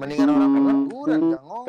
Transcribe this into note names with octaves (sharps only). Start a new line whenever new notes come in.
C#3
D3
C#3
D#3
E3